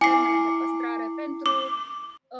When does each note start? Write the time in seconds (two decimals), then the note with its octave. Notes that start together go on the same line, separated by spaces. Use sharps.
0.01 E4 G#5 D6 C7
1.46 D6